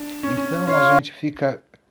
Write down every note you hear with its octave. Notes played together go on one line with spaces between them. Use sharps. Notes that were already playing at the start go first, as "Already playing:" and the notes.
Already playing: D4
C#4
C#4
C#4 F4 C#5 F5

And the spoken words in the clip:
Então a gente fica